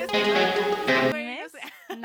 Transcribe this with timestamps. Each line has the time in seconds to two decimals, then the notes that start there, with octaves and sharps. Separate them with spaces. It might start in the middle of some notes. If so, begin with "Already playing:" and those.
Already playing: C5
0.09 G#4
0.14 G#3
0.24 G#4
0.36 F#3
0.41 G#4
0.56 G#4
0.72 G#4
0.88 C3 C5